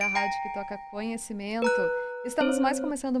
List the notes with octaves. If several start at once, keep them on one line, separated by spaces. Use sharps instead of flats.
D7
G5 A#5 A#6
B4 A#5 F#6
C4 C5 C#5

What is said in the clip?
a rádio que toca conhecimento. Estamos mais começando